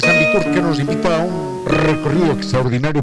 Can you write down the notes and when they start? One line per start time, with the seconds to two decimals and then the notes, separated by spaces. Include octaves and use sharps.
0.02 A#3 D#5
0.45 D3
0.88 A3
1.30 F#3
1.72 D#3 D#5
2.14 G3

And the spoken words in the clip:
San Vitur que nos invita a un recorrido extraordinario